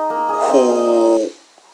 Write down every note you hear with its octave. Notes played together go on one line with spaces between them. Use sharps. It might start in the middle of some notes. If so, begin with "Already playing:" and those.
Already playing: D#4 G#4 D#5
A#3
G#4 D#5
C4
G#4 F5
D#4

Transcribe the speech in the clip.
who